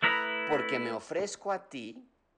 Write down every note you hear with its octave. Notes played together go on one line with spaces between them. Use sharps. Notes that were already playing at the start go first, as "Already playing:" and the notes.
A3 E4 B4 A#5 D#6